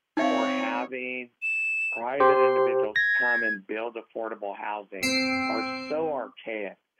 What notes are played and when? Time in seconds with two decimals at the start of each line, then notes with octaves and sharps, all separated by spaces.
0.17 C4 D#4 C#5 E5 F5
1.42 E7
2.20 G4 C5 C6
2.96 G#6 A#6
5.03 C4 E6 C7 D7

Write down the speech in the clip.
for having private individuals come and build affordable housing are so archaic.